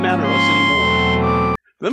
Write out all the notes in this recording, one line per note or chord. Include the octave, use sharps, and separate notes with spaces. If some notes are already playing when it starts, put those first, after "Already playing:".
Already playing: G#2 F3 A#3 C#4
C6
E2 B2 F#3 A3 C4
D6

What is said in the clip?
matter to us anymore. Let